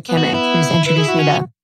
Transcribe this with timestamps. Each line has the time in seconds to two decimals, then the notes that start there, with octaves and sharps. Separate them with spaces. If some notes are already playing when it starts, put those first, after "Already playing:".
0.09 B3
0.17 F#4
0.34 E4
0.86 E4 B4
0.97 G#4
1.08 F#4
1.19 C#4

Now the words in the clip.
Kimmick, who's introduced me to